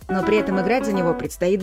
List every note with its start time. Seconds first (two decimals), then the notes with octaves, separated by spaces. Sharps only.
0.09 F#4
0.23 E4
0.38 C#4
0.52 B3
0.81 C#4
0.94 B3